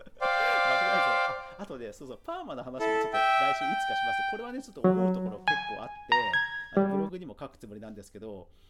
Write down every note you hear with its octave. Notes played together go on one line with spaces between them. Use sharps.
C5 D5 F5 G5
E4 A4
E5 G5
G5
F#3
G#5
A#5
G#6
G3